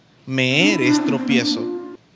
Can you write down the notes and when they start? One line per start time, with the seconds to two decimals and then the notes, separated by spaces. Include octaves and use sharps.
0.50 C4
0.60 D4
0.69 E4
0.83 D4
0.99 C4
1.08 A#3
1.17 C4
1.27 A#3
1.41 D4
1.56 F4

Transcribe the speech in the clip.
me eres tropiezo,